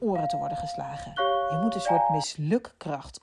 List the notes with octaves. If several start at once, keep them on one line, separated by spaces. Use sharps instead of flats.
F5
G4 C#5 F5 C#6 F#6 G7
D5 F5 G5 G#5 A#5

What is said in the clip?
oren te worden geslagen. Je moet een soort mislukkracht